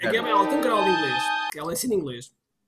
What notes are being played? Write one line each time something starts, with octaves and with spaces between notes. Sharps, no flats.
D#4 G4 A4 A#4 D5
G#5 A5 D#6 G6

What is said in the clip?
A Gabby, ela tem um canal de inglês, que ela ensina inglês.